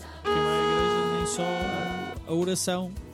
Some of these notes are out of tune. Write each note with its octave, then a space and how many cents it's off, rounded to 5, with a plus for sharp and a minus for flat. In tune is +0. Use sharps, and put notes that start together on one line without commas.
A#3 +0 G#4 +0
F#4 -45 F#5 +10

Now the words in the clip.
quem vai à igreja, nem só a, a oração.